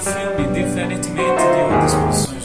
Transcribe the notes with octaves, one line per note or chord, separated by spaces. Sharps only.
G3
F#4 C5
D#4 F4 C5 E5
D#2 G#2 D#3 G4 G#4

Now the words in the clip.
filme, diferentemente de outras produções